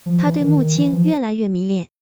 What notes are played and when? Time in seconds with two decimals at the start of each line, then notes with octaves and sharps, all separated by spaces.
0.06 F3
0.23 E3
0.40 D#3
0.57 D#3
0.75 E3
0.92 F3